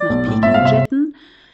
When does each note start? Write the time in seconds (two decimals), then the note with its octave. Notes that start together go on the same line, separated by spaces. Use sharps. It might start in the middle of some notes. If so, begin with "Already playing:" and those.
Already playing: D5
0.10 B1
0.27 A2
0.43 G1 E5
0.54 F5
0.60 C3 E5